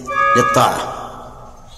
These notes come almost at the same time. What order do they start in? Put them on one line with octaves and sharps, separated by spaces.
D6 C#5 D#6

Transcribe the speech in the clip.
للطاعة.